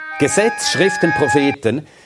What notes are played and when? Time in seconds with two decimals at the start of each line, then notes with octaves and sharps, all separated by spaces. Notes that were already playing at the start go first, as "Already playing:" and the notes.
Already playing: D#4
0.10 G5
0.28 G#5
0.63 D4 G#5
1.00 D#4
1.36 G5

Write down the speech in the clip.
Gesetz, Schriften, Propheten,